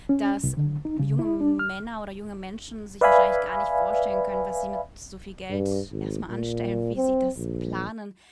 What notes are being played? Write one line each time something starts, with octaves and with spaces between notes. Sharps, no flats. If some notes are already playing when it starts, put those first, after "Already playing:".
C#4
C2
D3
D#4
C#3
E4
D4
F6
B4 D5 E5 F5 G#5 B5
G2
G#1
A#2
C4
A#1